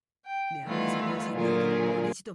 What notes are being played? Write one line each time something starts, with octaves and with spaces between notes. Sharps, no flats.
G5
D#3 E3 G3 A3 B3 F4
A#2 D3 F#3 F4 G#4 A#4